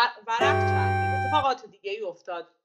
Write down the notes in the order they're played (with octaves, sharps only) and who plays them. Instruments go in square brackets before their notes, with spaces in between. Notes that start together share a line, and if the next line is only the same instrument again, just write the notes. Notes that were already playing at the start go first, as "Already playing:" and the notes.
[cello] G2 [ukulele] F#4 G#4 E5 [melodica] G5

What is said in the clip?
ورق چرخید. اتفاقات دیگه ای افتاد